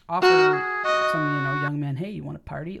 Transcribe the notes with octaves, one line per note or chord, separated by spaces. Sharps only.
F#4 A#4
G#4
F#4 D#5